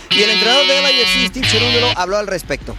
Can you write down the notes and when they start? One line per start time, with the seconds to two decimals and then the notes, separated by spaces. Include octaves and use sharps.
0.12 F#3
1.43 G#2